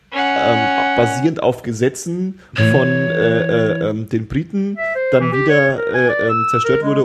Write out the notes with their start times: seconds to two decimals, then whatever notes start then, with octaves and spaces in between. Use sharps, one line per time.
0.12 C#4 F#5
2.57 E3 C#5
4.77 E5
4.95 C5
5.20 E3
5.32 G4
5.49 C#5
5.77 A#4
5.94 G#5
6.09 D5
6.29 E6
6.65 A#4
6.82 G#3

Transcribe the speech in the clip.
ähm, basierend auf Gesetzen von äh, äh, ähm, den Briten dann wieder äh, ähm, zerstört wurde.